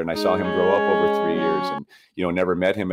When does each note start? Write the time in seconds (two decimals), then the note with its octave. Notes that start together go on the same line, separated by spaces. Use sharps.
0.14 G#3 D#4
0.44 G#3 C#4
1.34 F#3 C#4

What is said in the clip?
And I saw him grow up over three years, and you know, never met him